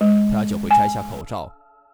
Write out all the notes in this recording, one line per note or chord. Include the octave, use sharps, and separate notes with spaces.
G#3
G#5